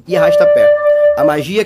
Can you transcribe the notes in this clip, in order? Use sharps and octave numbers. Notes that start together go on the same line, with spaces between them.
D5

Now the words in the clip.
e arrasta-pé, a magia